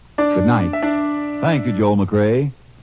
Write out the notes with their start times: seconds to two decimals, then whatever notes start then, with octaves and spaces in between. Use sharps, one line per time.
0.18 D4 D5
0.73 E5
0.82 D4 D5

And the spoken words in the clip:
Good night. Thank you, Joel McCrea.